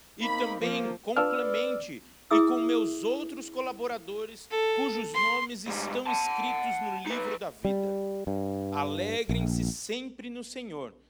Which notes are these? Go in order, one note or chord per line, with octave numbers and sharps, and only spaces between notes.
A#3 C4 D#4 B5
F3 A#3
B3 D4 F4 B4 D5 E6 F6
E4 G#4 E5 D#6 E6
A4
C6
G#2 G3
F#5 A5
D#4 B4
G3
G2
A#1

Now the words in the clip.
e também com Clemente e com meus outros colaboradores, cujos nomes estão escritos no livro da vida. Alegrem-se sempre no Senhor.